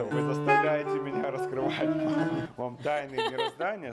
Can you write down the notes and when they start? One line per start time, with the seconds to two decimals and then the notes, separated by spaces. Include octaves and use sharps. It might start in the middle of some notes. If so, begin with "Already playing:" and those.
0.11 D3
0.48 G#4
0.86 G4
1.12 F#4
1.36 F#4
1.60 D#3 F4
1.80 D#3
1.86 E4
1.99 D#3
2.11 D4
2.18 E3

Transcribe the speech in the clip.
вы заставляете меня раскрывать вам тайны мироздания.